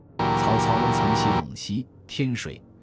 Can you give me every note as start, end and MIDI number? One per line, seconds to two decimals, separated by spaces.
0.19 1.40 38
0.19 1.40 46
0.19 1.40 52
0.19 1.40 54
0.19 1.40 67
0.19 1.40 70